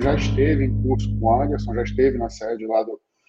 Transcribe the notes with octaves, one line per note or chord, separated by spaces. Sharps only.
A1 G#2